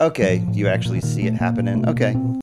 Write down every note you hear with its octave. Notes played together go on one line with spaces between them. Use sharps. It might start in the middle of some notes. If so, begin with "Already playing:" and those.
F#3
A2 F3
A2
A#2
A#2
E3
A#2 D#3
A#2 A3
A#2 A#3
A#2
B2 A3
A#3
B2 B3
A#2 C4